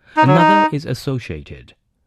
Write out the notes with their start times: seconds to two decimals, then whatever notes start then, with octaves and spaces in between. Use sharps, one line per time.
0.17 D#4
0.27 F#3
0.38 D#4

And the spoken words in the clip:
another is associated,